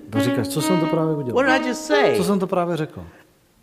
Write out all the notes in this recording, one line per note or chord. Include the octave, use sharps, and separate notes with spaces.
C#4
D#4
D#4
G#4